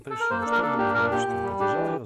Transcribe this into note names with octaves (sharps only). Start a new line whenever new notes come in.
A4
A#4
A#3 C5
A4
D4
A#4
A#3 A4
D4 G4
A#2 A#4
A#2 G4
A#2
G3
D4 G4
E3